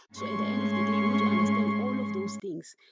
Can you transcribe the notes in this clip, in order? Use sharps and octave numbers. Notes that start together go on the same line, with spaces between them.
G#2 A3 C#4 G#4 C6 C#6